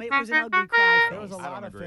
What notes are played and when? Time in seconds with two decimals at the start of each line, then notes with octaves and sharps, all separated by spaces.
0.12 C#4
0.32 D#4
0.53 F#4
0.73 A#4